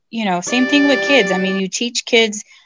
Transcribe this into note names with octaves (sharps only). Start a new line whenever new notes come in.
G4 D5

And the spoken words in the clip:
You know, same thing with kids. I mean, you teach kids,